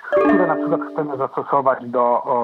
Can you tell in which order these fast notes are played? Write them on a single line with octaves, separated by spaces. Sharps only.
D5 G4 A4 D4 E5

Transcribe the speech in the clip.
które na przykład chcemy zastosować do,